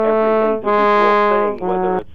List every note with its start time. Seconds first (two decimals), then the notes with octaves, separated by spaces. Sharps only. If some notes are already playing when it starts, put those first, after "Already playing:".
Already playing: A3
0.66 G#3
1.62 F#3